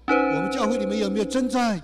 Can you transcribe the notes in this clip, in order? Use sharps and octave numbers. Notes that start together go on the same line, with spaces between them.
C#4 D#4 B4 C5